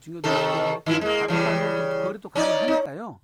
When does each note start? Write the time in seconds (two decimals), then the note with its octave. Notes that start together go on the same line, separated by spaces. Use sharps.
0.24 C3 D#3 A4
0.86 D#3 E4 F4
1.01 G#3 A#3
1.28 C#3 E3 G3
2.35 C#4 D#4 D5
2.68 D#4